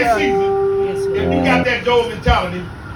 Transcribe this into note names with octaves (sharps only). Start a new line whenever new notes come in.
G4
F2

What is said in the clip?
this season, Yes, if you Yes, got that Job mentality,